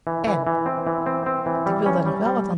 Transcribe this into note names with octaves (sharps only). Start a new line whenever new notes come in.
E3
E3
E3
C4
E3
C4
C4
E3
G3
C#4
G3
G3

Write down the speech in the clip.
En, ik wil daar nog wel wat aan